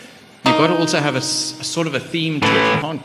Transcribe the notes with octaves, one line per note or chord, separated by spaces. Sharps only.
A#3 D#4
A2 E3 A4 B4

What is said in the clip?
You've got to also have a sort of a theme to it. You can't